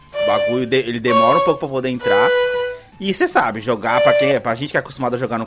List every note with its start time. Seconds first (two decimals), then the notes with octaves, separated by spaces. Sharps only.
0.14 D5
1.08 C#5
2.02 B4
3.90 D5